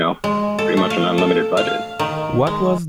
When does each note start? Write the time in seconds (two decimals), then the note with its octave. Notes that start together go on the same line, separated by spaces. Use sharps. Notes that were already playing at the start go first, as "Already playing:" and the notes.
0.24 G#3
0.59 A4
0.77 A3
0.90 F5
1.18 A4
1.57 F5
1.99 D#3
2.47 G#3